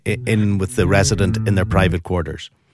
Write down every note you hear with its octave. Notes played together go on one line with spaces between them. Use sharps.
B2
D#1 C#3
A2
A1 D#2 E3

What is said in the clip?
in with the resident in their private quarters?